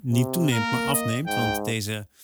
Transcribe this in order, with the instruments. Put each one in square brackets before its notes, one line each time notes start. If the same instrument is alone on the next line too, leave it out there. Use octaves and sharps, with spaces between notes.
[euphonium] C3
[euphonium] A#3 [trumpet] A#4
[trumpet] D#5
[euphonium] G#2 [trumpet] G5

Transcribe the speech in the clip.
niet toeneemt, maar afneemt? Want deze